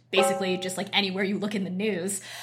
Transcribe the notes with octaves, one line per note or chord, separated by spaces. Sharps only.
F#4 C#5 G5 E6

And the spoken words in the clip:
basically just like anywhere you look in the news,